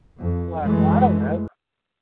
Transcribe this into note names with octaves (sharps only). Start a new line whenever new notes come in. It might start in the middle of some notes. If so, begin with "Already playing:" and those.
F2
F#2 E3 G#3 A3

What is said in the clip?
like, Well, I don't know.